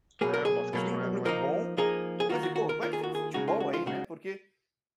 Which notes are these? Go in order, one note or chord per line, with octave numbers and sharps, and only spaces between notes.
B2 F#3 A#3 G#4
A#4
G#4
B2 F#3 A#3
F3 A#3 D#4 A#4
F3 A#3 D#4 G#4
G#4
D#3 A#3 F4 F#4
F#4
F#4
A#4
D#3 A#3 F4 A#4
G#4
F#4
G#4
C#3 G#3 D#4 F#4
F4
F#4
F4
C#3 G#3 D#4 F#4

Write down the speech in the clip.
É, o basquete tinha um é, público é, bom. Eu pensei, pô, como é que fica o futebol aí, né? Porque